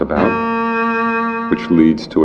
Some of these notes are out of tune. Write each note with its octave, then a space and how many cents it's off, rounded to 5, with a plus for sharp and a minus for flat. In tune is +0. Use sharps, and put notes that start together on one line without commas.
A#3 -30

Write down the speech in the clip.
about, which leads to